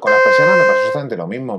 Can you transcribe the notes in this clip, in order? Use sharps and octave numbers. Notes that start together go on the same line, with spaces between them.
C5